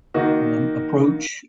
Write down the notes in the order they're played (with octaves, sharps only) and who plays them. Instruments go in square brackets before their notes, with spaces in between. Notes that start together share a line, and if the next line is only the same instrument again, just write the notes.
[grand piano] D#3 A#3 D#4 F#4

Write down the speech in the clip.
um, approach.